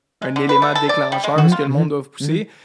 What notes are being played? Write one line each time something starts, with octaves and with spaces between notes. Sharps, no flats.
G#3
D3
B4
A3
A4
D5
G3
G#3
F#4
F4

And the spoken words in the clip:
un élément déclencheur parce Mhm, que le monde mhm, doit pousser,